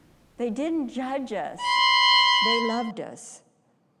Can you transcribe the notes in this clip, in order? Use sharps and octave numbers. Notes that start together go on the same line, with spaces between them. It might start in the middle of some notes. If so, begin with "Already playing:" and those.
B5 C6